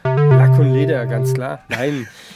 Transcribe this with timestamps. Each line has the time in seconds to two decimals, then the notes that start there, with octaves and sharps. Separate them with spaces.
0.05 C3
0.17 D3
0.31 C3